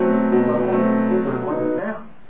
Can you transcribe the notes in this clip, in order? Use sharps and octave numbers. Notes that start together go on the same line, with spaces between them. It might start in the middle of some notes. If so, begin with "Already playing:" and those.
Already playing: B2 F#3 A3 C4
B2
F#3 A3 C4
F#3
B3 D#4